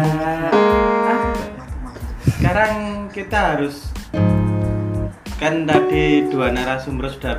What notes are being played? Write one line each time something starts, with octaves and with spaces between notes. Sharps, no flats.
G#3 A#3
G#2 F3 D#4
F#4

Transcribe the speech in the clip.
ya? Sekarang kita harus kan tadi dua narasumber sudah